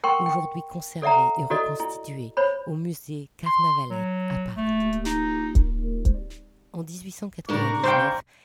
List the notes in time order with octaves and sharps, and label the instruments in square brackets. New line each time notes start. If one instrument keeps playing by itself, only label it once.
[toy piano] A#4 F#5 G5 C6 C#6
G5
A4 D5 E5 F#5 A#5
E4 F#4 A4 D5 D#5
E4
C5 C#5 B5
[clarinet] C6
F#3
A3
D#4
[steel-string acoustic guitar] A2 D4 A#4 [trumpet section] D5 A#5 C#6
[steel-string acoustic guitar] C#3 [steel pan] C5 G5